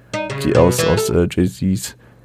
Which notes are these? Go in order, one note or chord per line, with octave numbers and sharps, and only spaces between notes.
D#4
C#3
B2
E3
A4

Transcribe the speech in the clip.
Die aus, aus äh, Jay-Z's